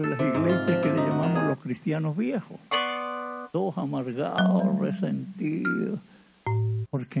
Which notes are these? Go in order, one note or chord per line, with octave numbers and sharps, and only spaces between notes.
A4
C3
G#2
F4
F3
C3
D#4
F#4
D#3
G#4
B3 D5 C6 C#6
F#3
G3
F6
A2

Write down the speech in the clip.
de las iglesias que le llamamos los cristianos viejos, todos amargados, resentidos, porque